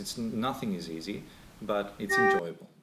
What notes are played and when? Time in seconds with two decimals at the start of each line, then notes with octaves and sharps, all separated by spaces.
2.09 G4 A#6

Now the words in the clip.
It's nothing is easy, but it's enjoyable.